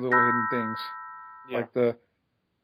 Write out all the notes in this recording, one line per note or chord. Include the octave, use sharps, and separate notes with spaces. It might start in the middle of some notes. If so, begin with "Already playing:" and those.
A5 B5 E6 F#6 G6 A#6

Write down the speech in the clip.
little hidden things Yeah, like the